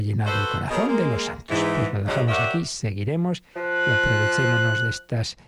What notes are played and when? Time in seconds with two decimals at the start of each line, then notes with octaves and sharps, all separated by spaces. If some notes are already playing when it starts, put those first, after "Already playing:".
0.26 F#4 A4 B4 C5
0.71 B2 F#3 G#4 A#4 D#5 F5
0.87 G#3 A#3
1.50 G#2 E3
2.07 G#2 C#3 G3 G#3 D#4 F#4
2.28 G4 A#4 C#5 D5 E5 F#5
3.56 F3 F#6